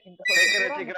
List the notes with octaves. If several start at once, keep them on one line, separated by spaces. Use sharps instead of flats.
A#6 B6 D7 D#7